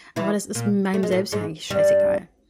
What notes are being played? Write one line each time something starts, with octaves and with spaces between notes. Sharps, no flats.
E3 E4
A#2 A#3
A3
G#3
A2 A3
G#2 G#3
G2 G3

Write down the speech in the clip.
Aber das ist meinem Selbst ja eigentlich scheißegal.